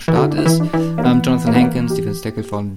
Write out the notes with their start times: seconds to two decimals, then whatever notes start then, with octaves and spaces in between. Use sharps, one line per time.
0.08 E3
0.16 D3 F#4
0.23 E4
0.31 D4
0.38 E4
0.46 E3
0.60 D4
0.73 E3
0.98 A#3
1.03 B3
1.47 A#3
1.54 B3
1.61 A#3
1.90 G4